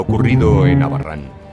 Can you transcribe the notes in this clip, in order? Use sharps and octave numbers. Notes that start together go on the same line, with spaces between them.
A2
C3
C3
E2
C#3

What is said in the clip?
ocurrido en Abarrán